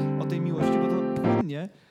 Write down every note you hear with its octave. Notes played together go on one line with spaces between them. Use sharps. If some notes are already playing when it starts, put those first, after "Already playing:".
Already playing: D3 G3 C4
F3 A3 C4 G4
A2 F3 A#3 D#4 G4